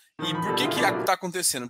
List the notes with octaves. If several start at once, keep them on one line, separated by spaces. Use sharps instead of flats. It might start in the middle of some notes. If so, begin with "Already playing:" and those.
D#3 F3
B5
B2 G3 A4
D3 G#3 E4 F4 G#4
B2 A#3 D5
C3 F#3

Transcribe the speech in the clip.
E por que que está acontecendo?